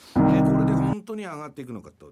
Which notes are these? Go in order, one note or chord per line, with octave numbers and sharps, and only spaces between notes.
C2 C3 D#3